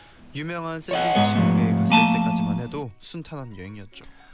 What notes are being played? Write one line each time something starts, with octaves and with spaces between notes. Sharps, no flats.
C#5 D#5 F#5
G#2 G#3 B3
F3 A3
A#3 G#5 A5